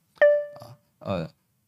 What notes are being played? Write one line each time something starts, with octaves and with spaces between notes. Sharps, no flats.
D5